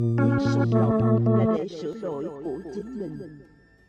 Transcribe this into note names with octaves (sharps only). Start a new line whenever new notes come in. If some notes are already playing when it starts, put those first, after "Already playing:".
Already playing: A#2
C#4
A#2
A3
A#2
A3